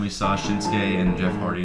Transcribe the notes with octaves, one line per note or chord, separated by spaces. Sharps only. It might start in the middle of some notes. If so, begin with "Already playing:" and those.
G#1 A5
G#2
F3 A5
A3
G#1
G#2